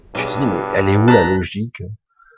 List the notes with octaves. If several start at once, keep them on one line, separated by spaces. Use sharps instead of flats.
B1 G2 G#4
A5 A#5 F#6 B6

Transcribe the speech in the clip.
tu te dis, mais elle est où la logique?